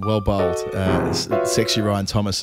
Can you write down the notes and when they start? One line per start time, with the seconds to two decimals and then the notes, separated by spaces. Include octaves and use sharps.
0.03 D6
0.38 F#4 A4 D#5 D6
0.85 E2 G#2 C3 F3 G#3
1.31 F4 F#4 B4 C#5 E5 F5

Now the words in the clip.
well bowled. Uh, sexy Ryan Thomas